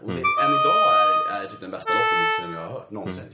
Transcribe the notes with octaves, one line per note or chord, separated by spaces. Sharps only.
D6
D#5
A4